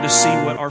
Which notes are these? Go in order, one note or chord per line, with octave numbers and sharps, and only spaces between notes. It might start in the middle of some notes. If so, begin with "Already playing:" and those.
Already playing: B2 A#3 D4 F4 A#4 F5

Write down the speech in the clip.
to see what our